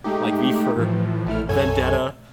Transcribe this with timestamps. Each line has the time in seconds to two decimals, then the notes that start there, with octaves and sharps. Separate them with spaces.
0.04 G#3 A3 D#4 G4
0.77 A2 E3 F3
1.26 A#1 A3 E4 F6
1.49 B1 F#2 A4 C#5 G#5 G#6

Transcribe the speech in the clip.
like V for Vendetta